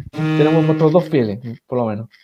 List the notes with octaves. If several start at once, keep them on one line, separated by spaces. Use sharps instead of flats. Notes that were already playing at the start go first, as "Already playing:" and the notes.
D#3